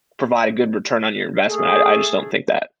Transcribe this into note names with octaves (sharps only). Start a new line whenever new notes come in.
A3 G#4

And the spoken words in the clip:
provide a good return on your investment. I, I just don't think that.